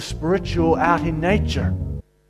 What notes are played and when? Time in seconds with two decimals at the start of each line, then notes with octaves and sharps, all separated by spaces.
0.10 A#1
0.28 F3
0.43 F#1
0.58 F2
0.72 F2
0.87 D4
1.06 A#1
1.30 D#2
1.56 F#2
1.80 C#2